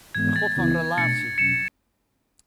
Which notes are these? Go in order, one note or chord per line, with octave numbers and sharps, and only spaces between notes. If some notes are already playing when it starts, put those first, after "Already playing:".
G#2 E3 G#3 B3 G#6
A6
C#2 C#3 E3 B3 E4
B2 A3 D4 A6 C#7
E2 B2 F#3 C#4 C#7 E7